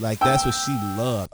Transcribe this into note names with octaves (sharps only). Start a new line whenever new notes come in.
G5 E6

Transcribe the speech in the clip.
Like that's what she loved.